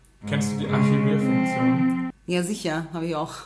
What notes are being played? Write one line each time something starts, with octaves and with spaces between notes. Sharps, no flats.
G#2
C#3 G#3
F3 C4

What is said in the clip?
Kennst du die Archivierfunktion? ja, sicher, habe ich auch.